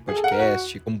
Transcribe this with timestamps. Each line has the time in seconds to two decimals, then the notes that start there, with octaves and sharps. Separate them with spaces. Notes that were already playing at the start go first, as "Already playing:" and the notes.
0.09 G#4
0.16 A4
0.24 F#5
0.32 A#4
0.39 F#4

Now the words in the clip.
podcast, como